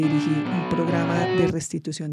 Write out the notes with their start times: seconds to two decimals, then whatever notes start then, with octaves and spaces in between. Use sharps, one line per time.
0.03 A#2 D4
0.45 F#3 B3
0.87 A#2 C#4
1.10 G4
1.15 F#4
1.29 F#3